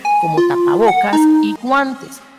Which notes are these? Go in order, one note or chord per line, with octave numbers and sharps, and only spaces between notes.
G#5
F4
F#5
D#4